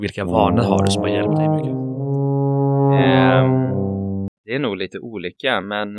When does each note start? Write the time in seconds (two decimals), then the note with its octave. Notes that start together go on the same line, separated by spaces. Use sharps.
0.24 F2
0.59 G2
0.93 G#2
1.28 D#3
1.61 C3
1.96 C#3
2.98 C3
3.33 C3
3.66 G2